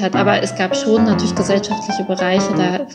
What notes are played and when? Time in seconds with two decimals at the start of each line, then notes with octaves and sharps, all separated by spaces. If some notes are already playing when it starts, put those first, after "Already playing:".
0.14 B2
0.28 E5
0.71 C#4
0.97 G#2
1.12 F2
1.37 C2
1.50 G#3
1.71 A5
1.89 G5
2.19 C#5
2.37 G3
2.53 D#3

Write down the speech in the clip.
hat. Aber es gab schon natürlich gesellschaftliche Bereiche, da